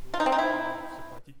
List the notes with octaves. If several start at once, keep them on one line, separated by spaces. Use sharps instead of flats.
F4
D#4
C4
D#4
E4